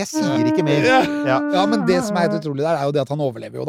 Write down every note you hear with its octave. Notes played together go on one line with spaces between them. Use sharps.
D#4
D4
D#4
D#4
D4
A#3
C4
G#3
G3
G#3